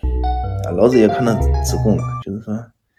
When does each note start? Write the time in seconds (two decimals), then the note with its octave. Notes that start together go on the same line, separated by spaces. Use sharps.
0.03 B1
0.24 F#5
0.44 G2
0.71 D2
0.92 G4
1.09 F5
1.26 C3
1.40 C#2
1.54 G#5
1.68 B2
1.99 D6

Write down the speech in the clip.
啊，老子也看到子贡了，就是说